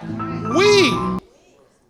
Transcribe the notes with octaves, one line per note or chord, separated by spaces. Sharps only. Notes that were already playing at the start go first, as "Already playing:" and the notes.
Already playing: A1
A2
E6
A1
E6
B2 D6
B5
B2
D6
B1 C6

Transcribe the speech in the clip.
We.